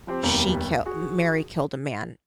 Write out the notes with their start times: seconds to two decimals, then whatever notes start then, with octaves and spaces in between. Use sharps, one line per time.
0.07 F3 C4 G4 C5
0.23 F1 D#2 B2 G3 A#5
0.86 F#4 G#4